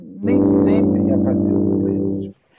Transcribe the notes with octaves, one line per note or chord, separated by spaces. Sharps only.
A1 G2